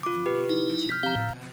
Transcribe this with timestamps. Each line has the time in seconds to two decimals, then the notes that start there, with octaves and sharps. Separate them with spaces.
0.03 F4 D6
0.26 G4 B4
0.49 D#4 E4
0.89 F6 G6 B6
1.03 C4 G4 F5 A#5
1.15 A2